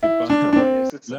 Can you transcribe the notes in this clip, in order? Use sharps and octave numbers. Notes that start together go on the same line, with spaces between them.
E4
D4
D4
C4